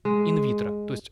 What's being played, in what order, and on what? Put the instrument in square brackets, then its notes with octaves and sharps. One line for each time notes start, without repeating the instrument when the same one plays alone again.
[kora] G#3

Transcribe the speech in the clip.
инвитро, то есть